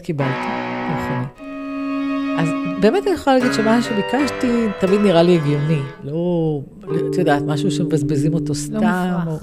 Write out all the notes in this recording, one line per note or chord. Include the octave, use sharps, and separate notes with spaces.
B2 F#3 D#4
C#4 D#5
C2 C#3 G#3 C#4 D4 F#6
G3 B4 A#5
G#1 G2 E5 D7
G#3 A3
E2 E3
D3 G4 A4